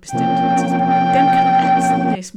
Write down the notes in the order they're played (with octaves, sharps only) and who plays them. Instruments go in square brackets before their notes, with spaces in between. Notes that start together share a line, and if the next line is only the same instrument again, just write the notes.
[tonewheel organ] C3 F3 A#3 C#4 [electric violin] G5
[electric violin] G5